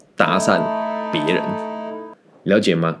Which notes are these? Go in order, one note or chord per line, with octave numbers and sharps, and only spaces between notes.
A3 D#4 E4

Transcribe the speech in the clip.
搭讪别人。了解吗？